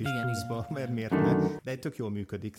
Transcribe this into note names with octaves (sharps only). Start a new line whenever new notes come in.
F5
F#2 D3 D#3 A3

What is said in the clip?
is igen, pluszba, igen, mert igen. miért ne, de egy tök jól működik.